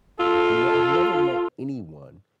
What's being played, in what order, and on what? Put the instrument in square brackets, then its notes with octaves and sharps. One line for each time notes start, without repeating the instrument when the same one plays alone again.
[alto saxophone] F4 [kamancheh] A4 [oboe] E6